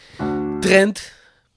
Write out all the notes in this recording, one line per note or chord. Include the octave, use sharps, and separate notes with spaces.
D2 D4 F#4